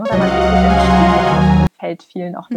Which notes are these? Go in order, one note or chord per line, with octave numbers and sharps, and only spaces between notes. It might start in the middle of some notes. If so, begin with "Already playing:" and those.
C#5
C#2 C3 F#3 D#5
F#5
F5
F#5
F5
G#5
C6
A#5
C6
D#2 D#3 F#3 G#5
A#5